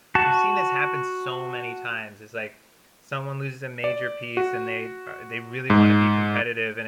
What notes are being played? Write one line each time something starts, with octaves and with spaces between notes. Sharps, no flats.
F#4 A5
D5
F#4
G#2